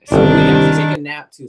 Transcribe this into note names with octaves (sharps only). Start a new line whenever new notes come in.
G1 C2 D#3 D4